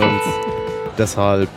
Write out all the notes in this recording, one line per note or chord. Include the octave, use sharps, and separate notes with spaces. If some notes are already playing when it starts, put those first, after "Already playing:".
A4 B4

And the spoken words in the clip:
uns, deshalb